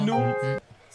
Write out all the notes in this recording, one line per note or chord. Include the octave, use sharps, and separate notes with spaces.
G#4 C5 G5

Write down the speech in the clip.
anneau. Mm.